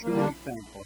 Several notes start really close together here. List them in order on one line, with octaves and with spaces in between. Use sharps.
A#3 G3 D3 D4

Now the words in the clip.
truly be thankful.